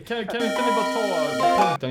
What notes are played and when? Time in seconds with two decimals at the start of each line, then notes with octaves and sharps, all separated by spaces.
0.40 C4 A#4 D#5
0.56 B5
1.40 F4 C5
1.58 B4 G#5 D6